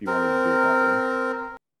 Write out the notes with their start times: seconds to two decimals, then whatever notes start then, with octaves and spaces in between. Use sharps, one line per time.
0.07 C4 A#4